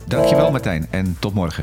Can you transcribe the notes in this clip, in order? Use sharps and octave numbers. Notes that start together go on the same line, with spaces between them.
A#2 F3 E4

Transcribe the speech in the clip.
Dankjewel Martijn en tot morgen.